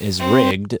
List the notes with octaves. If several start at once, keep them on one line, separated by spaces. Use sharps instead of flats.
C4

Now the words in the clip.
is rigged